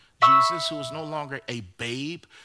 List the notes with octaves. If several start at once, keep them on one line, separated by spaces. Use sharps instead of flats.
E5 B5 C#6 E6